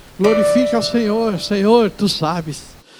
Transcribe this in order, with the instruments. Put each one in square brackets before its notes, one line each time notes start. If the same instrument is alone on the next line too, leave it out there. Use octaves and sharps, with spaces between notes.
[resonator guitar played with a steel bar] E3 D5